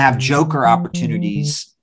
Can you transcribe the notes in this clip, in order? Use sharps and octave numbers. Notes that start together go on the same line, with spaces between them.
C3
D#3
F3
F3
D#3
F3
D3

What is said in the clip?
have joker opportunities